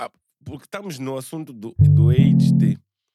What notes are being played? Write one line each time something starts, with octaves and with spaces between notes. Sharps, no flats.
G2 D3
C#3 F3 A3 C4